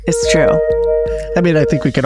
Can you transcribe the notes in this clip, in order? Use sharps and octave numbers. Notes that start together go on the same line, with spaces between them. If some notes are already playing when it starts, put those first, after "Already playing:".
A#4
D#5
A#4
A#4
D#5
D#5
A#4
A#4
D#5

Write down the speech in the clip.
It's true. I mean, I think we could